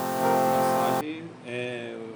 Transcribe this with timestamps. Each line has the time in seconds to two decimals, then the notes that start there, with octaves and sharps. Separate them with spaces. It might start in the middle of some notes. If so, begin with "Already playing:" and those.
Already playing: C3 F3 A3 C4
0.23 A#4